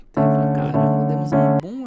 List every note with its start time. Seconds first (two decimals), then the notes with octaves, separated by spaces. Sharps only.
0.17 D3 A3 C#4
0.74 D3 A3 C#4
1.32 D3 A3 C#4